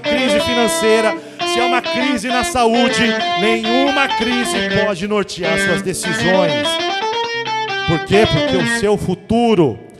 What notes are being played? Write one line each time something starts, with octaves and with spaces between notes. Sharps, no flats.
D4
C4
D4
E4
F4
E4
D4
F4
C4
A3
A3
F4
F4
G4
A4
A4
G4
F4
G3
G3
G3
A3
A#3
D4
D4
E4
F4
G4
A4
A#4
A#4
A4
G4
F4
E4
D4
C4
A#3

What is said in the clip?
crise financeira, se é uma crise na saúde, nenhuma crise pode nortear suas decisões. Por quê? Porque o seu futuro